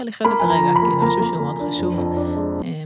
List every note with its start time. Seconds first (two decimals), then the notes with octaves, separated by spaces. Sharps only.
0.25 A#3 B5
0.39 F3 G#5
0.50 A#5
0.63 F3
0.76 B5
0.82 A#3
1.02 A#3 A#5
1.21 A#3
1.40 A#3
1.60 D4
1.79 F2
1.98 F2
2.17 D4
2.36 G#3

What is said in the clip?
הלחיות את הרגע, כי זה משהו שהוא מאוד חשוב אה,